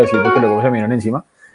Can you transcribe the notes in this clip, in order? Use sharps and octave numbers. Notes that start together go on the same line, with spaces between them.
C#5
A#4
F#4
G#5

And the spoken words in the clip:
decir porque luego se miran encima.